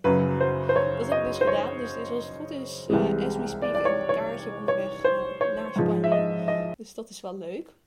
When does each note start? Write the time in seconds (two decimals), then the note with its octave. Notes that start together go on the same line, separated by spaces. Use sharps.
0.04 F#2 C#3 F#3 B4
0.40 C5
0.69 C5
0.76 C#5
1.12 D#5
1.41 C5
1.47 C#5
2.90 C2 C3 E3 G#3
3.62 D5
3.75 D5
3.85 C#5
4.09 C#5
4.68 C#5
5.04 C5
5.41 C#5
5.76 G#2 F3 G#3
6.04 E5
6.12 D#5
6.48 D#5